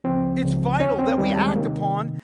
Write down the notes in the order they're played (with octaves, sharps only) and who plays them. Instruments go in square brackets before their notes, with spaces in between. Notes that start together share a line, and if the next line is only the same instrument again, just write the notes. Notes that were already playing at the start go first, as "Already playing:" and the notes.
[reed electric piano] C#2 C#3 F3 C4
C#2 C#3 F3
D#2 D#3 C#4
C4
D#2 D#3 G3
G#3
C3 D#3 A#3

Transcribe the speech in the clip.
It's vital that we act upon